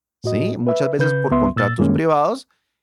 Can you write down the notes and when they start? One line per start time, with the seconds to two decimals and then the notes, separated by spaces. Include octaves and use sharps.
0.24 A2 F#4 D#5
0.67 B4 E5
0.99 C#3 B4 G6
1.31 C#2 B3 E5 C6
1.56 A#2 E6 A6
1.78 F#2 D#3 G3 G#3 A#3 C#4